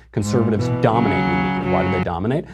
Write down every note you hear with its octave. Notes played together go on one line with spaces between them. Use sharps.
G#2
B2 E3
C#3 F#3
C#3 F#3